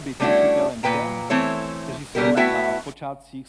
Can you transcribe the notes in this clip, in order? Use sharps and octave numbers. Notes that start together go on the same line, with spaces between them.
G3 A3 C#4 D4 E4 F#4
A#2 F#3 B4 G5 A#5
E3 A3 C4 E4 C#5
B2 G3 B3 G4 A#4
A3 B3 E4 F#4 E5 G5